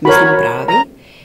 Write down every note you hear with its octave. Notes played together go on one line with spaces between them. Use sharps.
F#4 A#4 C#5 B5
A#5